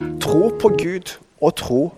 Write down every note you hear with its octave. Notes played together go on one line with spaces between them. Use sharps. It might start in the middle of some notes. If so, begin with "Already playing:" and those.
Already playing: D#2 D#3 A#3 D#4 F4
G#4
D#3 G#4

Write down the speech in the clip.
Tro på Gud og tro